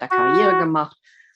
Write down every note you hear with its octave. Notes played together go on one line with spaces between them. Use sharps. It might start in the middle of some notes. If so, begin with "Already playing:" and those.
F#4